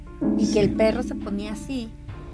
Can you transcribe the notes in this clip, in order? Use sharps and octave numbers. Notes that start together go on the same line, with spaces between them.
G#3 A3 B3 C#4 D#4 E4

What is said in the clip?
y que el perro se ponía así,